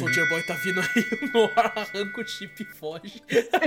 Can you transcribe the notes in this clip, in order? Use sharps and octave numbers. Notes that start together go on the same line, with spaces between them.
F#6 B6 C#7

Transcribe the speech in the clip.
Soldier Boy tá vindo aí, o Noir arranca o chip e foge.